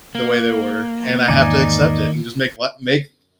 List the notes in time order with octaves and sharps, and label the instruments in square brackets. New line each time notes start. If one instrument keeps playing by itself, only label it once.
[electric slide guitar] A#3
[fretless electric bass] E2 G#2 [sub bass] D#3 [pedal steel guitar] D#4 D5 G#5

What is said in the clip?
the way they were, and I have to accept it and just make le- make